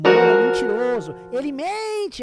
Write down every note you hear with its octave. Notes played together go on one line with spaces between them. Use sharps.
F3 F#4 A#4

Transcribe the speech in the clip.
Moro é mentiroso, ele mente,